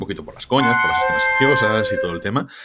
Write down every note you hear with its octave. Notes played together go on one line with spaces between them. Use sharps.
F#5 A5 C6
C5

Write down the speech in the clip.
poquito por las coñas, por las escenas graciosas y todo el tema,